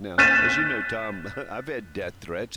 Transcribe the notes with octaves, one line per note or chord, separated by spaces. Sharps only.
F#6 G6 A6 B6 D#7 E7